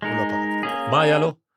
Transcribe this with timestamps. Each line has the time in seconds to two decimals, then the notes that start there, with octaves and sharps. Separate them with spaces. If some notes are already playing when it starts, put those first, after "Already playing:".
0.02 G#3 D#4 A#4
0.63 A#3 C#4 G#4